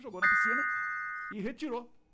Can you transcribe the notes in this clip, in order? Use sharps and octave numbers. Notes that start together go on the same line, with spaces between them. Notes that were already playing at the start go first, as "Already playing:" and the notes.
D#6 F#6 G6 A6 A#6 C7